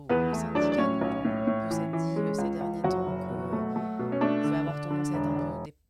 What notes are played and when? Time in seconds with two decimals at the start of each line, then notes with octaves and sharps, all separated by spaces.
0.09 E2 B3 B4
0.33 A3
0.55 F#3 D4 D5
0.72 D5
0.78 A2 C#4 C#5
1.01 B1
1.25 A2
1.47 A2
1.70 E3
1.93 E3
2.16 G#3
2.39 C#2
2.61 C#2
2.84 F#1 F#3 F#4
3.07 F#1
3.30 B2
3.53 A3
3.76 A3
3.99 B2
4.12 C#4
4.21 A3 D4
4.44 D3
4.67 D3
4.90 D3
5.14 E1
5.36 E1